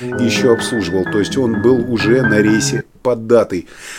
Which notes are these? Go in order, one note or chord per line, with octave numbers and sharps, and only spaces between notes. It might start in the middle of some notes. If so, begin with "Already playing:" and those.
Already playing: B2
G#2 F#6
G3 A6
G3 A6
E3
E3 G#6
G2
G2 G#6
G2
C#3 G#6
C#2 G6
C#3 G6